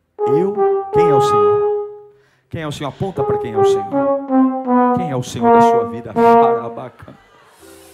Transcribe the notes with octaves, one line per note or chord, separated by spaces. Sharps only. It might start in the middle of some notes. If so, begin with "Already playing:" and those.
G#4
G4
G#4
G#4
G4
C#4
C4
B3
A#3
A#3